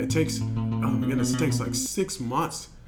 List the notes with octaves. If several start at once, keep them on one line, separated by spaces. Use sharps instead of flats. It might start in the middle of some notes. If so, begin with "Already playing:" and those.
Already playing: C4
A2
A2
A2
A2
A2
B2 C4
B2
B2
B2
A#2
A#2